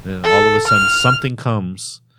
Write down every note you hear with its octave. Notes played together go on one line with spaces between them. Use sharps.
A4
F6